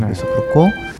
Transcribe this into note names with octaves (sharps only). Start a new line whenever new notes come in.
C5
G5